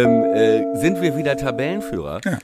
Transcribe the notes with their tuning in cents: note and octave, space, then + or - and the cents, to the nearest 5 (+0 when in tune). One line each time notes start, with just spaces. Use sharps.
C#4 +0 A#4 -30 E5 +30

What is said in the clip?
Ähm, äh, sind wir wieder Tabellenführer ja.